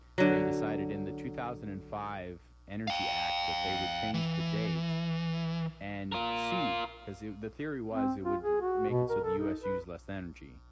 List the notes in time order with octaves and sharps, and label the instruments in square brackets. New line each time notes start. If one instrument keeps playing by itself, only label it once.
[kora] D3 F#3
[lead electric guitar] F5 G5
E3
F4 A#4
[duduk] C4
F4
G#4
F#4
B2
A#4
A4
D#4
B4